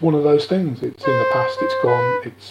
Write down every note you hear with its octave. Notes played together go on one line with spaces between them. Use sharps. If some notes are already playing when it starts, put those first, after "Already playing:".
C5
C5
B4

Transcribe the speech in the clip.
one of those things. It's in the past. It's gone. It's